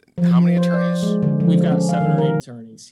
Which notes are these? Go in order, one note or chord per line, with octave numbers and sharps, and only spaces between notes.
F3
F3
C5
D5
G#3
D3
F3
D4
C#4
F5
D#3
A#4